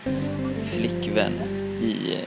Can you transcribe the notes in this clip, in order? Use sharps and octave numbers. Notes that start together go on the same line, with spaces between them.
G1 G2 D3 C4
D4
C4
A3
F3
G3